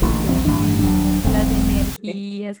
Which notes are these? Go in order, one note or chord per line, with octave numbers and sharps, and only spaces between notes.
A1 A#2 D3 E3
A#1 E2 C4
G1 A2 E3 D4
D#1 F#3 D4
E1 B1 E2 C4